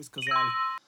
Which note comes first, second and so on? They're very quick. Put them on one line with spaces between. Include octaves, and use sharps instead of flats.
F#7 D#7 A#6 E6 C6